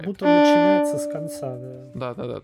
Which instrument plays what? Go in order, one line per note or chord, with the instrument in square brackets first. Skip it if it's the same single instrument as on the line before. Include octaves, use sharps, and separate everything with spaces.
[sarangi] D4